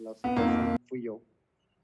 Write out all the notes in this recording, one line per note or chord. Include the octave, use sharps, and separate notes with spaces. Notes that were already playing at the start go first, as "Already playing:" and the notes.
B3
F2 D#3 A#3